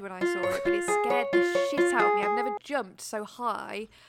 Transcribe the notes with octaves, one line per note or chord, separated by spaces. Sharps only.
F4
C#5
F4
G#4
C#5
F4
C#5
F4
G#4
G#4